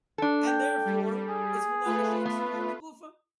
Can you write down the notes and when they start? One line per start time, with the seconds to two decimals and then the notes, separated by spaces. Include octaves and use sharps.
0.18 D4 A4
0.47 G5
0.85 G3
1.29 G#4
1.84 A3 F4 B4
2.25 B3